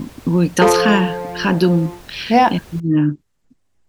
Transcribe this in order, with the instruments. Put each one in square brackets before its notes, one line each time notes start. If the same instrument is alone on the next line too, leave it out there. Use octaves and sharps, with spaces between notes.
[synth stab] F3 [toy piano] A4